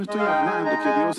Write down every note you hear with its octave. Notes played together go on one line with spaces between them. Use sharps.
G#3 D#5
F5
D#4 G5
G#3 G#5
D#4 A#5
G#3 G#5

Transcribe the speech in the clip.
estoy hablando que Dios